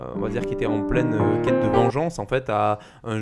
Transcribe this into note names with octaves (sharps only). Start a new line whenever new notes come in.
G2
G3
D4
D#3
A#2
C4
G4